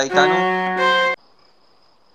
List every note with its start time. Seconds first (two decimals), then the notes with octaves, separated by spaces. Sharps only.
0.11 F#3
0.79 C5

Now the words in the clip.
איתנו?